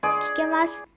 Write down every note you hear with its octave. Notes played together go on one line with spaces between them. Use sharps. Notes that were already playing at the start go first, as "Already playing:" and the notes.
G#4 D5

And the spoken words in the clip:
聞けます。